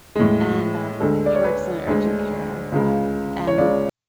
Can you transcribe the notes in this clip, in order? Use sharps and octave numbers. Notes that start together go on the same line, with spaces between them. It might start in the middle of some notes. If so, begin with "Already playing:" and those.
A2 G#3
D2 D3 G#3 A4
D5
C#5
B4
D2 D3 G#3
C#2 C#3 G#3
C#5
C#2 C#3 G#3 D5